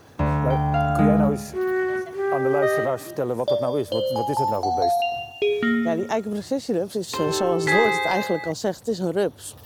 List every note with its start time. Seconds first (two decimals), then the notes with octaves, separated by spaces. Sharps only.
0.19 D2
0.50 G5
0.74 F5
0.99 G#3
1.53 F#4
2.14 G4
2.62 D#5
3.48 D5
3.92 C5
4.16 G#5
4.37 A5
4.63 F#5
4.82 F5
5.02 F7
5.42 G#4
5.63 A#3
7.13 D#4 G4 A4 C5
7.67 G#4 C5 G#5 B6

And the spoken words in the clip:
Nou, kun jij nou eens aan de luisteraars vertellen wat dat nou is? Wat, wat is dat nou voor beest? ja, die eikenprocessierups is zoals het woord het eigenlijk al zegt, het is een rups.